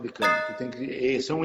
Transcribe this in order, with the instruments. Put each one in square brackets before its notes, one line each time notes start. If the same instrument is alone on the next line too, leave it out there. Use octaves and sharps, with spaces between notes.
[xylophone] D#5 A#5 D#6 F#6 A6 C7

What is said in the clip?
de campo. Tu tem que, são